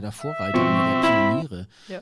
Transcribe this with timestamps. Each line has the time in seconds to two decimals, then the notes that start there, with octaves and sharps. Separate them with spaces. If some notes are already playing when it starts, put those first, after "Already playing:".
0.21 E5
0.54 B2 F3 C4 C#6
1.03 E4 B5